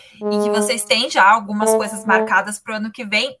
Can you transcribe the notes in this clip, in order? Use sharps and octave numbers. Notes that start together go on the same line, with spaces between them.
G#3
A3
A3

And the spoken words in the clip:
e que vocês têm já algumas coisas marcadas para o ano que vem.